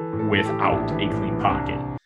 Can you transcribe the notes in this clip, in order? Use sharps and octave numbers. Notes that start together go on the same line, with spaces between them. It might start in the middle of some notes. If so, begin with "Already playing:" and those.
Already playing: E3 A4
A2
A4
A2
A4
G4
E3
D4
A#1 E4
E3
A2
E3
C2 D4
C2